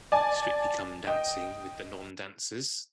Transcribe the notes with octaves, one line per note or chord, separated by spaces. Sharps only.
D5 G#5 A5
D#5 G5